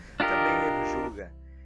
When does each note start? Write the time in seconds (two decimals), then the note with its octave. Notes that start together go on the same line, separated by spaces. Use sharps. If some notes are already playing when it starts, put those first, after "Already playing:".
0.20 D4 F4 G4 A#4 D#5